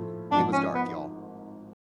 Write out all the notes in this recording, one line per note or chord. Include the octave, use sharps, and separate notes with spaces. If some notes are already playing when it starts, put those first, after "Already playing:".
Already playing: A2 F3 A3 F4
G#1 G#2 F3 D4
C#4
B3